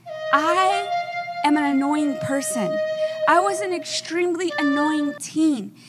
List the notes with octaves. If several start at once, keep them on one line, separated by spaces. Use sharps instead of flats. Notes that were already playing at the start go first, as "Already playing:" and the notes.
F5
D#5
F5
F5
F5
F5
F5
D#5
D5